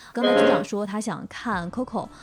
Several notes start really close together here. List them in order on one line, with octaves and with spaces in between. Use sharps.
C4 G#3 F3 G2 C#3